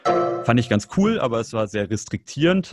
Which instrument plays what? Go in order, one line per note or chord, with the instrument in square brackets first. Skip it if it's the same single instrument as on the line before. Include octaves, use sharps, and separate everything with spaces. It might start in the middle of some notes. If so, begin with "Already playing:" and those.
[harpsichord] F3 C5 D5 E5